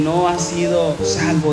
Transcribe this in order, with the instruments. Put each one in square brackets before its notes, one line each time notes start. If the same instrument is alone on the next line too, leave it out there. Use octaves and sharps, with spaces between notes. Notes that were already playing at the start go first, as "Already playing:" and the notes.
[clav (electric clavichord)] D#4 A4 C#5
[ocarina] D5
[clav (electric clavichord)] G2 G3 [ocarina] A#4
[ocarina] D#4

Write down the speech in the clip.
no ha sido salvo,